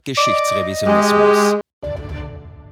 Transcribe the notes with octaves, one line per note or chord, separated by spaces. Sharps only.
D5 D#5
G#3 G4